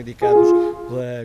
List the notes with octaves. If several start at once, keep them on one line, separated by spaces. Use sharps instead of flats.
G#4
F4